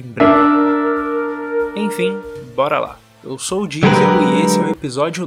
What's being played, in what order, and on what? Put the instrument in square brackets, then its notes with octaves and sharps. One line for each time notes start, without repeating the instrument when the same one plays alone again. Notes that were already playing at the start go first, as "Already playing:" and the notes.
[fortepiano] D4 E5 [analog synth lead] A#4
[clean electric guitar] D3 F#3 G#3 G4 A#4 B4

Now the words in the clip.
em branco. Enfim, bora lá. Eu sou o Diesel e esse é o episódio